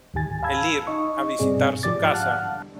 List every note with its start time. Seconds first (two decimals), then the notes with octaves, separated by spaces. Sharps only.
0.14 D2 G#2 D#3 G4 G#5 A6
0.43 F5 A5 B5 E6 G#6
0.87 D#4 D#5 C#6
1.39 G2 B2 C4 G#4 D5
1.83 G#2 F3 G4 D5 D6 A6
2.14 F5 F#5 A5 F6 F#6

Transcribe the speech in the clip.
el ir a visitar su casa